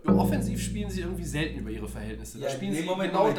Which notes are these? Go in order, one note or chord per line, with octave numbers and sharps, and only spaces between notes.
A#1 G3